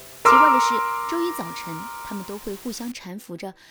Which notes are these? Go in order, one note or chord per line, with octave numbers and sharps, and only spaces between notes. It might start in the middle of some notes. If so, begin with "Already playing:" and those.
A#4 A#5 C6 D6 E6 F6